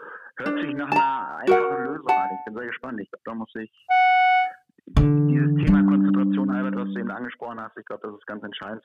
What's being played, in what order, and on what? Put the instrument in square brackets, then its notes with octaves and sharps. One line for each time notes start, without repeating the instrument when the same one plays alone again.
[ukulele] D4
A5 A#5
F#4 A#4 F#5
F#5 A5
[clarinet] F#5
[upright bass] D3 E3
G3 D4